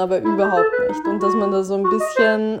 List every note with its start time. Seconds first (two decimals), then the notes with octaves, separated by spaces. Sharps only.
0.25 E4
0.41 G4
0.57 A4
0.73 B4
0.89 D#4
1.05 E4
1.20 F#4
1.85 F#4
2.00 D#5
2.17 C5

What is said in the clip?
aber überhaupt nicht. Und dass man da so ein bisschen